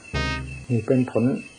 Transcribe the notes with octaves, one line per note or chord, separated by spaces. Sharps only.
C#2 C3 D#3 D#4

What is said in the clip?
นี่เป็นผล